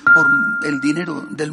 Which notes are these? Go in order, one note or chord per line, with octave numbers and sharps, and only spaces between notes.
F6